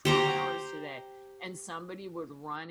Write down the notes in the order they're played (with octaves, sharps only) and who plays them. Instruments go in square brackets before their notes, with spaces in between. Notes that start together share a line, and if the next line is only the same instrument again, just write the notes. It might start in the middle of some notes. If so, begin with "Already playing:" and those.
[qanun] G4 C5 A#5